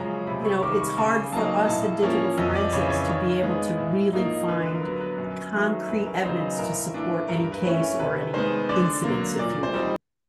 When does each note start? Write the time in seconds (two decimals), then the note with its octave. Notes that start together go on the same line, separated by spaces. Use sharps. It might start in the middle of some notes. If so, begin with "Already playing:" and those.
Already playing: F#2 C#3 F3 G#3 C#4 A#5
0.27 C3 B5
0.45 C#6
0.62 D#3 G3 D6
0.80 C#6
0.97 C#3 C#6
1.32 F#3 A#3 D#4 A5
1.67 A2 A5
2.03 F3 A#3 C#4
2.38 F2 D#5
2.55 D5
2.73 C#3 E3 C#5
2.90 C#5
3.08 D#3 C#5
3.43 G#3 B3 D#4
3.77 A2
4.13 F3 A#3 D#4
4.48 D3 B4
4.66 B4
4.75 A#4
4.83 F#3 B3 B4
5.00 B4
5.18 F#2
5.53 D#3 F#3 A3
5.88 F#2 B4
6.06 A#4
6.23 C#3 F#3 B3 D#4 C5
6.58 A2 A#4
6.94 E3 A3 D4
7.28 G2 A#4
7.52 B4
7.64 E3 A3 C#4
7.99 C3 B4
8.33 D#3 G#3 B3 C5
8.69 D3 D5
9.04 F#3 A#3
9.39 A#2 D5
9.63 C5
9.74 G3 C4 D#4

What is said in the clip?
you know, it's hard for us in digital forensics to be able to really find concrete evidence to support any case or any incidents, if you will.